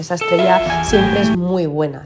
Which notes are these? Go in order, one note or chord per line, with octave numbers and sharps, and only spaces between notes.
A4
F4 E5
E2 G#5
A2 G4
A3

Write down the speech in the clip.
Esa estrella siempre es muy buena.